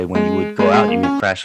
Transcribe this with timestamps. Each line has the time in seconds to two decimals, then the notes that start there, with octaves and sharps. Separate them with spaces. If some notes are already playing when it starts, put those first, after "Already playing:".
0.15 G#3
0.59 G#3
0.74 G#3
0.88 A#3
1.03 C#4